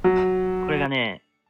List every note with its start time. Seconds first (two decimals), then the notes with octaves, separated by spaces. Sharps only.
0.04 F#3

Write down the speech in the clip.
これがね、